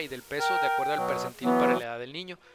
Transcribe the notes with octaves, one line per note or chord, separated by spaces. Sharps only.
A#4 G5
B2 F#3
E3 F#3 B3